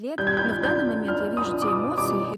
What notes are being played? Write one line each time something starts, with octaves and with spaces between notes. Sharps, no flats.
G3 G6
G#6
G6
D4 G6
D4 F6
D#6
D4
D6
D#6
G3 D6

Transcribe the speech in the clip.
лет, но в данный момент я вижу те эмоции и